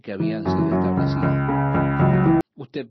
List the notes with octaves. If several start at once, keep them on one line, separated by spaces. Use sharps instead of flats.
E3
F#2 F#3
E3
F#2 F#3
F#3
C#2
C#2
C#3
C#2
C#2 F#3
F#3
E3